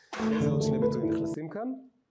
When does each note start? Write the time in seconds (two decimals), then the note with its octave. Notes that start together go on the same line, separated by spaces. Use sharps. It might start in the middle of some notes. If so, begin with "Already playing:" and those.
0.19 A3
0.40 D3
0.61 A3
0.82 B4
1.03 E4